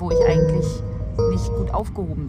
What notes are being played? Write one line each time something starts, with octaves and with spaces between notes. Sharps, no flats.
G#1 B4
A#4
D#3 B4
G#1
G#2
G#1
G#1
G#2 A#4
A#1
A#1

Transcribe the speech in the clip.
wo ich eigentlich nicht gut aufgehoben